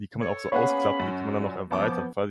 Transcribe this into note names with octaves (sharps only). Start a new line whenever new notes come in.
A4 C#5
A#3 B3 C#4 G#4 C#5 F#5 B5
F#2
A#2
C#2 F3 B3 A5 D6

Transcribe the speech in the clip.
die kann man auch so ausklappen, die kann man dann noch erweitern, falls